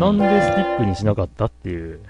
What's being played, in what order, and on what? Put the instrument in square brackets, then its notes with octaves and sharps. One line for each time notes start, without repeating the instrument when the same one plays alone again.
[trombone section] F3 C#4 F4 [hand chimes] B4 G5 [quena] D5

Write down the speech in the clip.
なんでスティックにしなかったっていう。